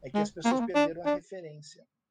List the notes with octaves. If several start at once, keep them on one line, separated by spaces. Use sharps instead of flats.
G#3
A#3
C4
A#3
D4
D4